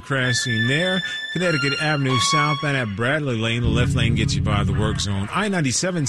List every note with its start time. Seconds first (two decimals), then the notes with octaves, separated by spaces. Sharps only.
0.23 A6
1.47 F6
2.10 C#6
3.64 D1 F2 C#3